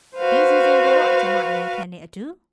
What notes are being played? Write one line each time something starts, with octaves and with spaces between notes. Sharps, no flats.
F#4 B4 C5 F5